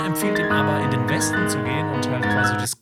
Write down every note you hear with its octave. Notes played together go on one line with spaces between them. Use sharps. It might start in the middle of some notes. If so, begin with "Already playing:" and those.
Already playing: D#3 C#6 E6
G#3
A6
G#6
G#2 D#6 F#6
B3
D#3 A6
G#6
G#3 F#6 A6
G#2
B3
G#2 A6
G#6
F#6
E6 G#6